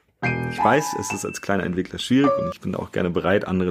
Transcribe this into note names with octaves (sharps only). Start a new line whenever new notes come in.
E1 G6 C7 D7 D#7
G#5 A5 B5
E7
C#5 D6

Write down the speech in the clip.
ich weiß, es ist als kleiner Entwickler schwierig und ich bin auch gerne bereit, andere